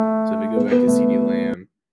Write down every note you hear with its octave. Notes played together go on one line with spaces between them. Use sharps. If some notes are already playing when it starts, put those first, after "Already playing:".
Already playing: A3
B3
B3
A3